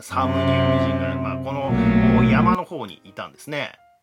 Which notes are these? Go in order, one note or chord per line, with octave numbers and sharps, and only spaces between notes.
F#2 C3
B1 A#2 F#3 A3 A#3